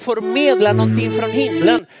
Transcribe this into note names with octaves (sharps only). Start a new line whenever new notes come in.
F#4
A2
A4
E4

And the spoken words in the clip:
förmedla någonting från himlen